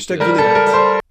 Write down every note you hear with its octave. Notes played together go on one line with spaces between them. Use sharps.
G3 A#4
A4
G3
A#4
G3
C5